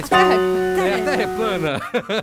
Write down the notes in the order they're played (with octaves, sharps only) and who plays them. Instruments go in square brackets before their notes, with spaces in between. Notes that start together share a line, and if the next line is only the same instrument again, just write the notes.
[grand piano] F#3 F#5 C6 D#6 A6 F7